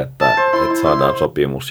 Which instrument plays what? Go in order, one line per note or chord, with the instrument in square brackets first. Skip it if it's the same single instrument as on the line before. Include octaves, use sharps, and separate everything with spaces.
[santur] E5 [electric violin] A5
[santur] C5
[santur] E4 [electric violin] C6
[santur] E4
[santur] E5 [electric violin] C6
[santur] C5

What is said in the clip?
että, että saadaan sopimus,